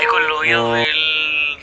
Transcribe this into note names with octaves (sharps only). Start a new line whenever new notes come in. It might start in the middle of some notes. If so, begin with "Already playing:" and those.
Already playing: A#4
A#2